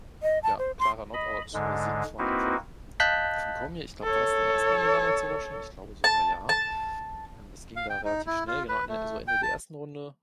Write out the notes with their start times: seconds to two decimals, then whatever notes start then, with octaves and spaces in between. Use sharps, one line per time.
0.23 D#5
0.43 A5
0.59 C5
0.79 C6
1.14 D#5 B5
1.54 G#2 D3 G#3
2.19 A#3 C4 D#4 E4 F#4 B4
3.00 D#5 F5 A5 F#6 G6 B6
4.04 A4 C#5
6.04 A5
6.49 A5
7.76 F5
7.90 G5
8.05 D#4
8.27 E4
8.47 F4
8.69 B4
8.89 A3
9.28 G5
9.43 A5